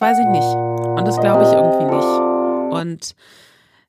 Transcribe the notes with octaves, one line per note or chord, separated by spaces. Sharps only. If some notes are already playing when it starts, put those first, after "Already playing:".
F#5
A#2
D#5
C3
F4 A4 D5